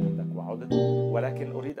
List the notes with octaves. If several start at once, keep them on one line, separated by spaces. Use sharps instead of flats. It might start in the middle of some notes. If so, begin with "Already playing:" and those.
Already playing: E3 G3 B3
B2 A#3 D4 G4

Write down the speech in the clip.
عندك وعدت. ولكن أريد